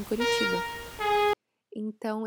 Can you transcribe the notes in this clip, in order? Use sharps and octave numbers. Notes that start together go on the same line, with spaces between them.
A#4
G#4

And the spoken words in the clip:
em Curitiba. Então,